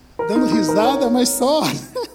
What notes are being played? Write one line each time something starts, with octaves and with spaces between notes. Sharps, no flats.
A#4
D#4
D#4
A#4
C#5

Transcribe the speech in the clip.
dando risada, mas só